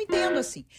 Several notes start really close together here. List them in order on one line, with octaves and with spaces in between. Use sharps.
F4 D#5 C5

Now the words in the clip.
entendo assim.